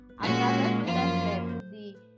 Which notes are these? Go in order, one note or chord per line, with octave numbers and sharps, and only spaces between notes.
A#2 G#3 C#4 F#4
F#2 F3 A#3 F4